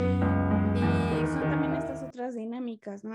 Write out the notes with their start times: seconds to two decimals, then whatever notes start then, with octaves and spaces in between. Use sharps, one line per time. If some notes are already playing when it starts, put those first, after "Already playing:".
Already playing: F#2 B3
0.21 C#2
0.51 G#3
0.82 E2
1.11 D#3
1.41 D#3
1.71 E4